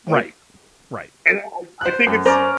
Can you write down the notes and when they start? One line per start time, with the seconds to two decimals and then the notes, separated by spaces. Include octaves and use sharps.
1.81 C5 F#6
2.07 F#2
2.26 C#4 C5 D5 A#5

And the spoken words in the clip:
Like, right. Right. And I, I think it's